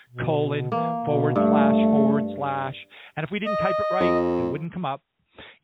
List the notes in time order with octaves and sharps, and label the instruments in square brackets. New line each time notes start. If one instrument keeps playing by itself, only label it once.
[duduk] B2
[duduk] E3 [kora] A#3
[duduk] B2
[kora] G2 [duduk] A3
[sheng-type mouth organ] D#5
[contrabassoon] F2